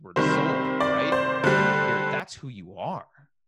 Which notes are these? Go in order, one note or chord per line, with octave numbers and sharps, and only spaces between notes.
C3 D#3 G3 C5
D5
C5
D3 G3